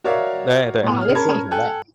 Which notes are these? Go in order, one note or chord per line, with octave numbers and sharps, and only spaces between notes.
F#4 A#4 C#5 D5 E5 F5
A2 B3
G#4 F6
C#4 A#4 A5 B5 G#6
A4 G5 G#5 F#6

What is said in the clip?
对对，啊，那说说彩蛋。